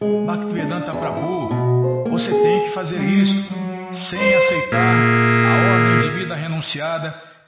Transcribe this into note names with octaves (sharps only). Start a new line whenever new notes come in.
G#3
D4
E2
E4
B2
C5
A#3
G#4
G3
F#3
C5
A#2 A#3 G#4 E5